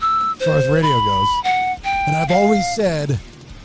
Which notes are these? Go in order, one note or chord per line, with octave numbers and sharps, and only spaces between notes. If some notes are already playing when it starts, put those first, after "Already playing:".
E6
C5
B5
F#5
G5
F5